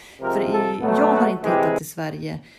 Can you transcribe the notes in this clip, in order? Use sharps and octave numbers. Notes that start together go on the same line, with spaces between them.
C3 F3 G#3 A#4
A4
B2 F#3 A3
F#4
C3 E3 G#3 G4